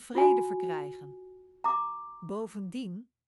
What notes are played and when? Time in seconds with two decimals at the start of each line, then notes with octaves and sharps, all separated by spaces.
0.15 F4 F#4 G#5
1.64 A#5 D6